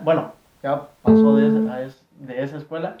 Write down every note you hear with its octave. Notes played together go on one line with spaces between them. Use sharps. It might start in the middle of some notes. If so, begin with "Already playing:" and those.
A3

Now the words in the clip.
Bueno, ya pasó de, esa- a es- de esa escuela.